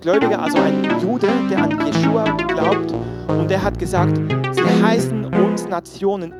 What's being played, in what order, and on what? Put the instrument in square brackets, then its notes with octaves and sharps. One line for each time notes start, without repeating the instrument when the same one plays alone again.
[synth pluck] C#4
[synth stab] A#2 [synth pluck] C4 D4
[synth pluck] D4
[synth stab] G3 C4 [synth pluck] C#4 D#4
[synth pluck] D#4
[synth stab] A#2 [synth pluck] D4 E4
[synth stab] G3 C4
[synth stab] A1 [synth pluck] D4 E4
[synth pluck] D#4
D4 E4
[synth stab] A2 E3
[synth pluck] C#4 D#4
[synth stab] A1 [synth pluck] D4 E4
[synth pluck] F4
E4 F#4
[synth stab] A2 E3 [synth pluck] G4
[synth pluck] F#4 G#4
[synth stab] A#1
G#2 D#3
A#1
G#2 D#3
[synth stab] C3 [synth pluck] G#4
[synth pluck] G4
F#4 G#4
[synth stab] F3 G#3 B3
C3
F3 G#3 B3